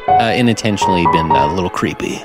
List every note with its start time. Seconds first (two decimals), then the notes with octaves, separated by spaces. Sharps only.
0.08 F#5
0.81 A#5
1.05 B5
1.30 A#5